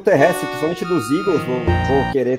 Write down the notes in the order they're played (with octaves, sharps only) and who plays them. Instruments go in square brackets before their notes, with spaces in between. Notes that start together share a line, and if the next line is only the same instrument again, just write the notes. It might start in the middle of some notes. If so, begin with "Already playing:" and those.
[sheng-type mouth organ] D4 [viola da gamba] F#4
[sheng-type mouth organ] D#6 F6
[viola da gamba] D#3 F3
[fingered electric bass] A#1 [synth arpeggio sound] F2 [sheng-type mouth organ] G5 A#5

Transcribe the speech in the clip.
terrestre, principalmente dos Eagles, vou, vou, querer